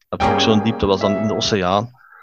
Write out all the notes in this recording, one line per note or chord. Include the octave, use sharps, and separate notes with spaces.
G2 G3 A#3 C#4 G#4 G5
E5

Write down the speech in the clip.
Heb je ook zo'n diepte, was dan in de oceaan.